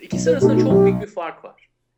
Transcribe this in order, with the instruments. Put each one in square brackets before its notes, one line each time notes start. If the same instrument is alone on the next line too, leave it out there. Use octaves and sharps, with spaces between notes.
[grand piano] B1
[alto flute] B4
[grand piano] B2 A3 D#4 A4 [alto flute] G4
[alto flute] F#4
[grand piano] B1 [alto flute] G4